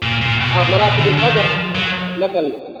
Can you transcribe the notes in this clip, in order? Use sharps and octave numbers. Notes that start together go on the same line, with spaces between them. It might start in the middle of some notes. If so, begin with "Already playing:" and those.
A#2
A#2
B2
A#2
B2
D3
D#3
F3
F#3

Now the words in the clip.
مراتب القدر مثلا